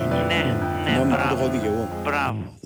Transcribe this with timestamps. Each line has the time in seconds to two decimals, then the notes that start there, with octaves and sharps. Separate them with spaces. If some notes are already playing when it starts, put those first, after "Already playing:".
Already playing: F2 D3 F3 A3
0.11 F2 B4 D5
0.36 D3 F3 A3
0.61 F2
0.87 D3 F3 A3
1.12 F2 C#5 F5
1.37 D3 F3 A3
1.63 F2
1.88 F3 G#3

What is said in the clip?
ε, Ναι, μάλιστα. ναι, Θυμάμαι που το μπράβο. έχω δει και εγώ. Μπράβο,